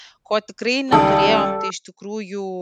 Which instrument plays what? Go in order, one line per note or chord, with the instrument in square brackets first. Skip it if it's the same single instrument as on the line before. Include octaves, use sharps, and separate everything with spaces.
[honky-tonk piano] C#2 D#3 D#6 [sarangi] G3 [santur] A4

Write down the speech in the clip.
Ko tikrai neturėjom tai iš tikrųjų